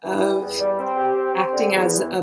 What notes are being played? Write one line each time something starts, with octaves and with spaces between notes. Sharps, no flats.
E3
G3
E2
G3
C4
G4
C4
C4
D3
E2
E2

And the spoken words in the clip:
of acting as a